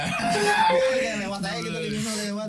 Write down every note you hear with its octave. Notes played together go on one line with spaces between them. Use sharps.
F5
G#4
G#5
A5
C5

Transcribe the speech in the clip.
Kayak lewat aja gitu Liminho lewat.